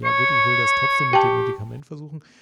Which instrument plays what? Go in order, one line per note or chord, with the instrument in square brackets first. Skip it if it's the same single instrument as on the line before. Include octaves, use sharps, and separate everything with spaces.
[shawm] C#5 [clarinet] C#6
[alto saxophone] G4 [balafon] G5 A5